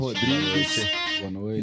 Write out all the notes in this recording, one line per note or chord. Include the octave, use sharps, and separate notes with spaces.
D4
A#3
D4
D#4
D#4
D#4
F4
D#4